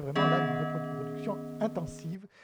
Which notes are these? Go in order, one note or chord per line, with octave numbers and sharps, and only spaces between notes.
D#3 B3 C#4 G#4 D#5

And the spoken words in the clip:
vraiment là une reproduction intensive